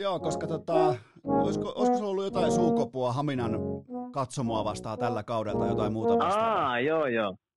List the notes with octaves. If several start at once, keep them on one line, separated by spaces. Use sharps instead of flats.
F#2 F3 G#3 C#4 F4
D#4 F#4
A#1 G#2 D#3 G#3 A#3 C#4
B3
A#1 G#2 D#3 F#3 A#3
F#2 C#3 G#3
B3
B1 B2 F#3 A#3 C#4
B3
B1 A#2 G#3 A#3
A#3